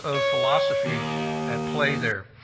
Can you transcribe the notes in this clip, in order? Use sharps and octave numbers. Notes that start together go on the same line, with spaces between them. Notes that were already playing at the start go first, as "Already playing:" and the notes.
C#5
D#2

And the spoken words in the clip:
of philosophy at play there.